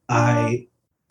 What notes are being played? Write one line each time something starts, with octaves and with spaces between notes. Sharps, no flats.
D4